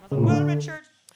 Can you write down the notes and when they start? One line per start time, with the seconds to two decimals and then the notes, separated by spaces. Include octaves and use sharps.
0.12 C#3
0.18 A#2
0.24 A2
0.30 D3